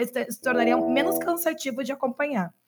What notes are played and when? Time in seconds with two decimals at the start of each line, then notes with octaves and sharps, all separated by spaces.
0.44 E2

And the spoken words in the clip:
se tornaria menos cansativo de acompanhar.